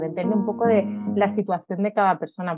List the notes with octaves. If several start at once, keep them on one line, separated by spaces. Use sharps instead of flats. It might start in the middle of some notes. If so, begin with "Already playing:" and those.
Already playing: F3
A#3
G#2
G#2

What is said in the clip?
Depende un poco de la situación de cada persona.